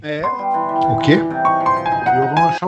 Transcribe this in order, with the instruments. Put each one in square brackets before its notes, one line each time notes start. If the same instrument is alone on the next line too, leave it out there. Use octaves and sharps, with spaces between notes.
[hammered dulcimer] B3 [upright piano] C6
[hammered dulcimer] G3
E3
G3
E3
E3
E3
C3
[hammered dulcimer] D#4 [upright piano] C#6
[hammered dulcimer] F3
[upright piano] C6
[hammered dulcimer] F3
[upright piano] G#5
[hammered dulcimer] D#4
[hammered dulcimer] D#4 [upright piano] F#5
[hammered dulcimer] D#4
[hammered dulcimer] F3 [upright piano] G#5